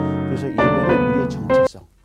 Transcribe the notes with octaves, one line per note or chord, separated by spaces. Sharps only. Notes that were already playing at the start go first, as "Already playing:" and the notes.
Already playing: F#2 C#3 F#3 A3 D#4
D#2 C#3 F#3 A3 D4 D5
C5
B3 B4
C4 C5